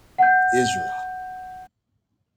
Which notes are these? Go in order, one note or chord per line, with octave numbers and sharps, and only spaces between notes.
F#5 G6